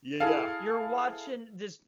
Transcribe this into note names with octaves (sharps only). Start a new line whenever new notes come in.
E4 G#4 A4 F5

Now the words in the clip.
yeah You're watching this.